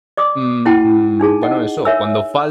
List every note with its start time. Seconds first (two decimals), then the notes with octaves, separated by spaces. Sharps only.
0.17 D5 D6 D#6
0.65 C#4 E4 F#4 F#5 G5 A5
1.20 D4 D#4 G#4 A5
1.43 D#5 F#5
1.85 A#4 C#5 E5 G#5 E6